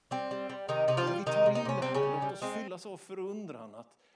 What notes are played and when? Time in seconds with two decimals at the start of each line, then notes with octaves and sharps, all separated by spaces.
0.11 G3 C4
0.31 G3
0.49 G3
0.68 C3 D#3 D#4
0.88 C3 D#4
0.97 F3 F4
1.07 G3
1.26 C3 D#3 D#4
1.46 C3
1.55 D#4
1.65 C3 C#4
1.82 G3 C4
1.94 C#3 C#4
2.03 G3
2.22 G3
2.42 G#3 C4